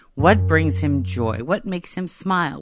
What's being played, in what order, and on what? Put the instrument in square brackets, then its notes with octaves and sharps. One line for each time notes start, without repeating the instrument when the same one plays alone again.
[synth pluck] F#2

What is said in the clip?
What brings him joy? What makes him smile?